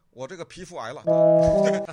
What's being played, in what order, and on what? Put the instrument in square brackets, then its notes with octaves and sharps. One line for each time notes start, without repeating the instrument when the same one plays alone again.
[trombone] E3 [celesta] D#5
[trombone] G3